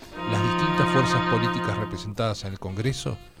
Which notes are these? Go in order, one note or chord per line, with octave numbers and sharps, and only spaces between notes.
F3 D#4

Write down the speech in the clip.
las distintas fuerzas políticas representadas en el Congreso